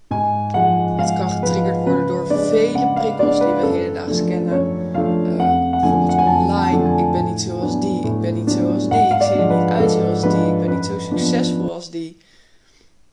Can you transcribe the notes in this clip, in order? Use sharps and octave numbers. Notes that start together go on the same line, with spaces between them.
G#2 G#5
F3 G#3 F#5
G#2 F5
F3 G#3 B4
C#3 B4
G#3 D4 D5
C#3 F#5
F5
G#3 D4 D5
B4
F#2 A4
F3 A3 D4
F#2 C#5
F3 A3 D4 F5
F2 F#5
F#5
D3 F3 A3 D4 G#5
F#5
G#5
F2 A5
A5
D3 F3 A3 D4
G#5
A2
F#3 B3 D4
A2
F#3 B3 D4
G#2 F#5
F5
D5
F3 G#3 D4
B4
G#2 A4
F3 G#3 D4 B4
F#2 B4
F3 B3 D4